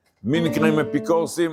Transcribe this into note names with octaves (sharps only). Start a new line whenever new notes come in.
A#3
D4
A3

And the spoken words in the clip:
מי נקראים אפיקורסים?